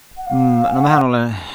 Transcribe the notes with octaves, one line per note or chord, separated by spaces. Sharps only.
F#5
F5
G#5
F#5